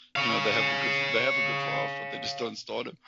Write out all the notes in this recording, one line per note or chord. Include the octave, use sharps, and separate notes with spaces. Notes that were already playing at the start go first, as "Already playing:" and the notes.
C#5 F5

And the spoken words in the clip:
you know they have the good they have a good fly half, but they just don't start him.